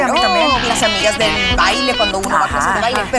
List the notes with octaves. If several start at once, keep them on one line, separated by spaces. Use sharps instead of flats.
B4
C5
C2
E4
C#4
D#3
B3
E2
C#5
B4